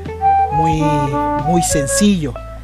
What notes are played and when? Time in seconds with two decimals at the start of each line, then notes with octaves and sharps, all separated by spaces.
0.21 G5
0.49 G#5
0.78 D4
1.11 D4
1.44 F#5
1.69 C#5
1.88 C#5